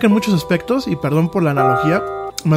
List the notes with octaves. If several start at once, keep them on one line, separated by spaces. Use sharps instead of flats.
B4
G4 D#5 F5 D#6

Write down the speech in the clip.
que en muchos aspectos, y perdón por la analogía, me